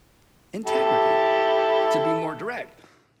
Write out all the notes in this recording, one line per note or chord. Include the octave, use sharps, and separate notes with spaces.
E4 G4 A4